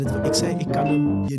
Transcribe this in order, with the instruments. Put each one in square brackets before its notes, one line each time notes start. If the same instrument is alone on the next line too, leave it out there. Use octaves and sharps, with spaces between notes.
[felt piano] E2 G#2 D5 F#6
E4 G4 A4 A#4 D#5
F3 G3
C#2 B2 G4 C#5 F5
D4 E7
G1